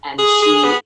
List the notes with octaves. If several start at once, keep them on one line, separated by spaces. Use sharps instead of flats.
G#4
G#4
B3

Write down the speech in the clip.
and she,